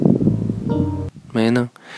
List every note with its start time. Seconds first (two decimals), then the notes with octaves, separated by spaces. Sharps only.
0.17 A1
0.69 F#2 C3 D4 D#4 A#4